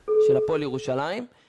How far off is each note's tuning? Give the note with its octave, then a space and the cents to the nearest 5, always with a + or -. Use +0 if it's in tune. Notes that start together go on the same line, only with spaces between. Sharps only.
A4 -40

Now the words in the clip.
של הפועל ירושלים.